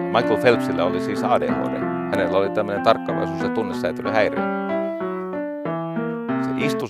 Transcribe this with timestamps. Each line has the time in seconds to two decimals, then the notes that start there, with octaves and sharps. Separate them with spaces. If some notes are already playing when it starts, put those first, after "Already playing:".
Already playing: F3 C#4
0.22 D4
0.53 C3
0.86 A3
1.16 B2
1.49 C2
1.82 F3
2.13 D4
2.45 F3
2.77 C4
3.08 E3
3.40 B3
3.72 B2
4.05 C#4
4.37 G3
4.69 E4
5.00 F#3
5.33 D4
5.65 E3
5.96 A#3
6.29 C3
6.61 A3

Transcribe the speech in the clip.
Michael Phelpsillä oli siis ADHD. Hänellä oli tämmöinen tarkkaavaisuus- ja tunnesäätelyhäiriö. Se istui